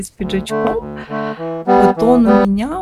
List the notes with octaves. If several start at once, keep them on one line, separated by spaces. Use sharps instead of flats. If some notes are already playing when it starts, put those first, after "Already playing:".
D2
D3 A3
D2
D3 A3
E3
G3 B3
E3
G3 B3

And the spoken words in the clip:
с пиджачком. Вот он у меня